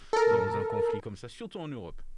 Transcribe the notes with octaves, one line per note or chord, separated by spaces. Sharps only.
A4 A#4